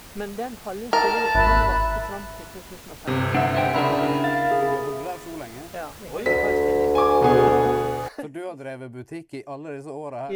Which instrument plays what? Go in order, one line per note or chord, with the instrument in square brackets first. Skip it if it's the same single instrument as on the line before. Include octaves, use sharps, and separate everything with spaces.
[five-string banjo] A#4 [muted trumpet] A5
[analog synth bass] G#1 [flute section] E5 B5 F#6
[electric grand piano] G1 C3
[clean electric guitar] D4 E5 [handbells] F#5
[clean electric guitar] C5 E5 G5
[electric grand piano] C#3 D4 [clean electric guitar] E4 A#4 E5
[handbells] F5 [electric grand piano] A6
[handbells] G#4
[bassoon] D2 [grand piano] B6
[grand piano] G#5 D6
B2 B3 G#4